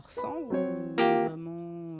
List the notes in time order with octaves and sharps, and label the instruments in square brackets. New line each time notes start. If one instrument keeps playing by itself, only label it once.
[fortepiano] B4 B5
F#3 C4 C#5
[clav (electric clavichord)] A#3 G4 G5 [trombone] F4